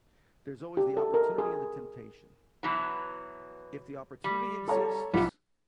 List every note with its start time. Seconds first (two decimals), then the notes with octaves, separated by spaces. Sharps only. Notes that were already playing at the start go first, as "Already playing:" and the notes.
0.77 G4
0.97 A4
1.14 A#4
1.38 G#4
2.63 B2 E3 F#3
4.24 G3
4.68 A4 C#5 A5 A#5
5.14 B1 F#2 F3 G3 F4 F#5